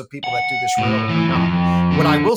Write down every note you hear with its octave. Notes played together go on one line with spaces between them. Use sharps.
F#5
A2
E3
F2
D3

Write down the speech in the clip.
of people that do this rarely or not. What I will